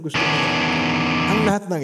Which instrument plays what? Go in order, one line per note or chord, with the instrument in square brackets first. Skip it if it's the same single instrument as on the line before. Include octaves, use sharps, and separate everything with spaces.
[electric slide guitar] E2 D#3 B3 C#4 D4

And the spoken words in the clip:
gusto ninyo. Ang lahat ng